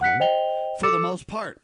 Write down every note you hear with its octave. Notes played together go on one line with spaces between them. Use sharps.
F#5 F#6 B6 C#7
C5 D#5 G5 F7 G7
A4 D6 E6 A6 C#7 E7